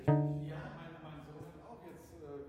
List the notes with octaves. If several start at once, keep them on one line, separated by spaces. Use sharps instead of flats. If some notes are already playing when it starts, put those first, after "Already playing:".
D3 D#4